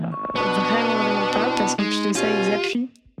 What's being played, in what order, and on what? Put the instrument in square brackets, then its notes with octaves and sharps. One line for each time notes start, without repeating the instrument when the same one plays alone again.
[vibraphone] C#6
[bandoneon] B2 D4 [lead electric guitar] B3 [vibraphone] C#6
[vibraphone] E4 A5
[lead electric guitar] G#3 [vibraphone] D#4
[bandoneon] B2 C#4 G#5 [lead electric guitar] F4 [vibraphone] G4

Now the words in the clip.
vraiment, vraiment pas, parce qu'en plus de ça, ils appuient